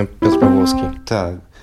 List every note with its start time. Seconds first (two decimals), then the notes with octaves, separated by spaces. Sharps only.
0.22 E4
0.32 G4
0.42 C4